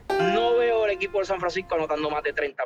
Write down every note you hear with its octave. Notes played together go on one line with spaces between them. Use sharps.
G4
F4